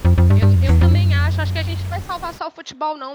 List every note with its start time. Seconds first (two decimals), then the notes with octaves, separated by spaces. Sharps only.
0.05 F2
0.18 F2
0.30 G2
0.42 G2
0.56 F2
0.69 E2
0.81 F2
0.94 G2
1.06 F#2
1.18 F2
1.30 F#2